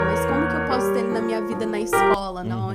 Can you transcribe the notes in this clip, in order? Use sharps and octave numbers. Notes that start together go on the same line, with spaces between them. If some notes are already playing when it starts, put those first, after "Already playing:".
Already playing: E2 A#4 C#5
A#3
G3
F3
F3
G3 G4 A#4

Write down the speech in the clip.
Mas como que eu posso ter ele na minha vida na escola, na Uhum.